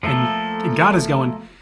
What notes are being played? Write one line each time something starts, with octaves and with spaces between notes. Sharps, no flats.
F3 A3 A#3 A4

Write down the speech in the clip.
And and God is going,